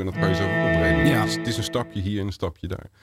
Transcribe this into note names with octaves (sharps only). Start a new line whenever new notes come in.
A2 E3